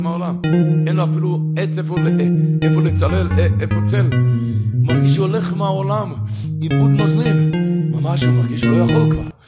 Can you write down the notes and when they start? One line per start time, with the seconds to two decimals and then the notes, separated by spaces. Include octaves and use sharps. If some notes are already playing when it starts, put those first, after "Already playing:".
Already playing: F3
0.44 D#3
0.53 F3
0.62 D#3
1.97 D#3
2.08 F3
2.35 D#3
2.62 D#3
2.89 F#2
3.09 F2
3.31 F#2
3.50 G#2
3.71 G#2
3.92 B2
4.12 B2
4.33 A#2
4.52 G#2
4.73 B2
4.90 B2
4.94 C#3
5.14 D#3
5.35 F3
5.55 D#3
5.76 C#3
5.96 A#2
6.17 G#2
6.44 D#3
6.71 C#3
6.99 D#3
7.26 D#3
7.53 F3
7.81 D#3
8.01 C#3
8.22 B2
8.41 A#2
8.63 A#2
8.89 D#3